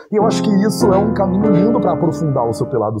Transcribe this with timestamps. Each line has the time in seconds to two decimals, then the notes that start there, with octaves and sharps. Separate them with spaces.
0.20 C3 F3 G#3 C4
0.80 E2 B2 B3 F4
1.41 D3 G#3 D4 A4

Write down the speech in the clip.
E eu acho que isso é um caminho lindo para aprofundar o seu pilar do